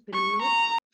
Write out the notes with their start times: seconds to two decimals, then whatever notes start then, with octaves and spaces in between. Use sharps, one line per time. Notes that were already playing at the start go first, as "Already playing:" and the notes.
0.13 C#6
0.42 A#5